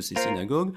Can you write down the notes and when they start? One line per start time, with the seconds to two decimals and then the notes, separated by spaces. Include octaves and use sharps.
0.16 A#3 F4 A#4 C5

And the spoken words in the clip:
ces synagogues,